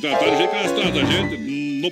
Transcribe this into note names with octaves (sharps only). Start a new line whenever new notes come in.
A#4 C5 D5 E5 F5 G#5
G#4 A4 C#5 D#5 F#5 G5
C#4 F4 B4 C#5
B1
C#2 G2
B6